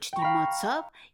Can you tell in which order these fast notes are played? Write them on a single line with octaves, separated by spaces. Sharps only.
G5 C#6 A#5 B5 F5